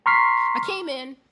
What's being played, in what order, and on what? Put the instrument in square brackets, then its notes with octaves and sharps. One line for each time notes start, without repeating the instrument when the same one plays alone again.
[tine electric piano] A#5 C6 C#6 F6 B6 C7